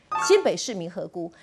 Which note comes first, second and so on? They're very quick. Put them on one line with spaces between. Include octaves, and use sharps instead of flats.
D#6 A5 C#6 F6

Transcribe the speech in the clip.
新北市民何辜？